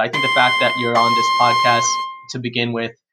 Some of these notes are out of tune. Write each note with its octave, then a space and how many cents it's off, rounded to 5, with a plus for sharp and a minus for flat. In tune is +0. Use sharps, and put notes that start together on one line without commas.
C6 +0
C6 +15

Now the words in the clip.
I think the fact that you're on this podcast to begin with